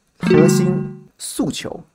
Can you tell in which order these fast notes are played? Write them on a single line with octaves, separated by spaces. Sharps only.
F3 A3 F#4 D3 G3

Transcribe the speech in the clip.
核心诉求